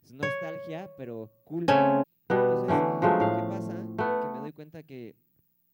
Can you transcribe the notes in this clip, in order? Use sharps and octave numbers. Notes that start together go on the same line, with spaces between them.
C#5
C#3 A3 C4 C#4
B2 G3 B3
D3 E3 A3 C#4
F3 F#3 G#3 A3
A2 F5
A3 B3